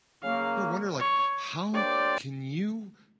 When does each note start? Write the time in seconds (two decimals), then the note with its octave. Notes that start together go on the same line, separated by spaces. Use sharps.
0.23 C#3 F#3 A#3 F5
0.99 C#5
1.74 F#3 A#3 D4 G4 C5 D5